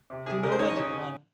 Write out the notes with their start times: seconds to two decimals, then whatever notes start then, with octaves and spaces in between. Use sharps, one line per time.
0.10 C3
0.26 C3 G#4
0.43 C#3 A#4
0.52 C5
0.59 D#4 C#5
0.68 D#5
0.76 C#3 C#5
0.93 C#3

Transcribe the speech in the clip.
you know what you want